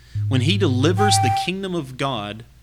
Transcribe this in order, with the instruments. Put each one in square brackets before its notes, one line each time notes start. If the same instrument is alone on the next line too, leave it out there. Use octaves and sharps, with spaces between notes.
[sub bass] G#2
[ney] G5